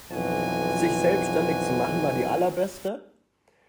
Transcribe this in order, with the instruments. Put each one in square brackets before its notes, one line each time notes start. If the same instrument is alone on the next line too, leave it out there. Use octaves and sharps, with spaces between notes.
[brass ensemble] B1 F2 E3 F3 F#4 G#5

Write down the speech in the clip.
Sich selbstständig zu machen war die allerbeste.